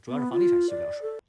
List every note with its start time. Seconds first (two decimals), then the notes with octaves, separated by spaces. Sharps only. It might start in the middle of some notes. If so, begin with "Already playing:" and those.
0.08 B3
0.32 F4
0.70 D5
1.02 A4